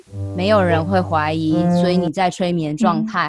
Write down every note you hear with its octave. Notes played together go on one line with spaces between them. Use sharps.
G2
F3